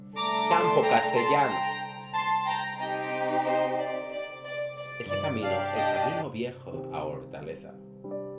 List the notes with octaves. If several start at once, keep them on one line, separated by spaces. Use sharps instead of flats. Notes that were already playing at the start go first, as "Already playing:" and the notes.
A3 D4 A4 A#5 D6
A5 C6
G5 A#5
A5 C6
G5 A#5
A5 C6
G5 A#5
C4 D#4 G4 D#5 G5
C5 D#5
D5
D5
D5
D5
D5
D4 G4 D5 F5
D#5 G5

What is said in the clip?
Campo castellano ese camino, el camino viejo a Hortaleza,